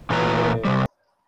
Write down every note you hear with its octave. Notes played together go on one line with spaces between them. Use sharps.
A#2 E3 A3 B4 C#5 A#5
C3 G3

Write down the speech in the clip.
Eh,